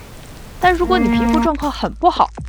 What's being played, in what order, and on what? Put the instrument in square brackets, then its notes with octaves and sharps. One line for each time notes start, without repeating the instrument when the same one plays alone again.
[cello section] A#3